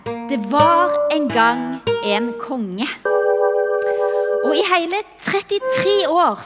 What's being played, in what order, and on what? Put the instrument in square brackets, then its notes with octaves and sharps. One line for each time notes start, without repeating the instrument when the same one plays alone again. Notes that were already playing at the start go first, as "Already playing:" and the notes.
[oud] A#3
D4
E3
A#4
[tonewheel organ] G#4 B4 D5 G5
[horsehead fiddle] C5